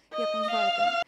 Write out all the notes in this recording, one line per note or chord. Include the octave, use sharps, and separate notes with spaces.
D#5
F5